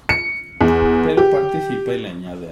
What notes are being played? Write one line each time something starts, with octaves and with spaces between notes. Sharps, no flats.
C#7
E2
G4